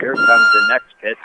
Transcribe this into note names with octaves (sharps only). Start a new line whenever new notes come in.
F6